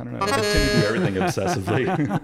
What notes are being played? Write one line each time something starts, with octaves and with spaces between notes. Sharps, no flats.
G3
G#3
C#4
A3
G#3